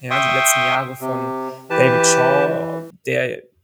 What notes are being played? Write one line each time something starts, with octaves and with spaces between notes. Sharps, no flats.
E5 G5 C6 C#6 D#6
C3
E3 G4 B4 A5
E3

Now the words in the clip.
Ja, ja die ja. letzten Jahre von David Shaw, der